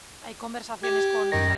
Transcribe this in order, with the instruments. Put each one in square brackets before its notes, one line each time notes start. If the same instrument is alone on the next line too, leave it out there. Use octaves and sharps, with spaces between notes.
[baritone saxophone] G4 [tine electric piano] G#6
[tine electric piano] F#2 A#6 [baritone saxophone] D#3